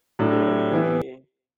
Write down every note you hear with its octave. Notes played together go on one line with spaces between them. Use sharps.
A2 F#3 D4 A4
E3 B3 E4